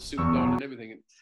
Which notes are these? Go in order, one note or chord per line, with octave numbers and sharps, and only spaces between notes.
E2 C#6 E6
B2 F#3